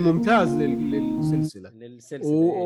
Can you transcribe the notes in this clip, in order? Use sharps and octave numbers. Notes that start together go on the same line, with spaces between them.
A#3
F4
A#3
D#4
D#3